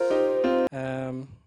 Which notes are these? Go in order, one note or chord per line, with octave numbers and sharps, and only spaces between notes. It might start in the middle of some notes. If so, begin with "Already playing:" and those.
Already playing: F4 A#4 C5
D#4 G4
C4 F4